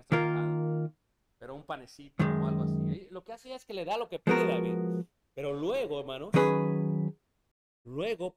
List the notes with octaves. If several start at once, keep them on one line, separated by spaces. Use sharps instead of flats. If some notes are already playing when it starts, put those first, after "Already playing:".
D#3 A#3 F4 A#4
F#2 D#3 G#3
F3 G#3 B3 F#4 A#4
D#3 F#3 C#4 G#4 B4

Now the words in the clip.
estoy enojado. Pero un panecito o algo así. Lo que hace es que le da lo que pide David. Pero luego, hermanos, luego